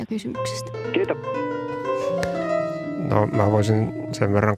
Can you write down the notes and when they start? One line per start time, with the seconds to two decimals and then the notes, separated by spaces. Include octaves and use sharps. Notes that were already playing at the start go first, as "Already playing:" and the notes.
0.10 G3
0.35 A#2 C5
0.60 A#2
0.74 A4
0.84 B3 A#4
1.10 C#3
1.24 C5
1.34 D4 B4
1.51 A#4
1.59 C3
1.68 B4
1.84 G4 C5
2.01 C#5
2.09 F3
2.18 F5
2.34 E4 E5
2.41 D#5
2.49 E5
2.60 D#3
2.84 D4
3.09 C#3
3.34 D#4 E5
3.59 A#2
3.83 D#4
4.08 C3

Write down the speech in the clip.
ja kysymyksestä. Kiitos. No mä voisin sen verran